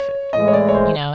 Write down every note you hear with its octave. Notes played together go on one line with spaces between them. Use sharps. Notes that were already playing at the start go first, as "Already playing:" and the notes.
Already playing: C#5
A2 E3 G#3 D#5
C#5
D5
C#5
C5